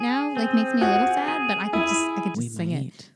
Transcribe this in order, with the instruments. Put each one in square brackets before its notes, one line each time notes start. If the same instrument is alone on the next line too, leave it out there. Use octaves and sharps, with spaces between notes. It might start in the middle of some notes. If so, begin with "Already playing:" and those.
Already playing: [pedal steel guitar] G#4
C4
[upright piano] F#4 [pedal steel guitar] G#4
[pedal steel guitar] G#4
[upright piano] E4 [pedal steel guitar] G#4